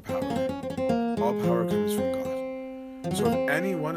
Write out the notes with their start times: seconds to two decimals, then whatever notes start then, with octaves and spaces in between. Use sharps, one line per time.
0.09 C4
0.22 C#4
0.30 A#3
0.36 C4
0.49 C#4
0.63 C4
0.70 C#4
0.77 C4
0.89 A#3
1.17 G#3
1.43 F3
1.71 G#3
1.98 C4
2.25 C4
3.04 F3
3.11 F#3
3.18 G#3
3.25 A#3
3.32 C4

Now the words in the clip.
power. All power comes from God. So if any one